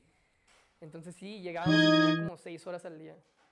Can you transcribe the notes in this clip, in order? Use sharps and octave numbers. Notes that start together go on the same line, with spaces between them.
E3 D#4 D#5 G#6